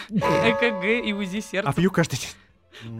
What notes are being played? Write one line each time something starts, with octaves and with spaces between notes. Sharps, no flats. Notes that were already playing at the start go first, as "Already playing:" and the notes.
C#5 A5 B5 D#6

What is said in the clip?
ЭКГ и УЗИ сердца А пью каждый день.